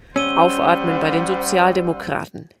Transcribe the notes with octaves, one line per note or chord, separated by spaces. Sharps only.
G3 C#4 C5 F#5 E6 D#7 G7